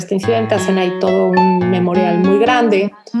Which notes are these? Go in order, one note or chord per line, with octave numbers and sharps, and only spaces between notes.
A2
F#3
E5
A5
A#2
G#3
C#4
D4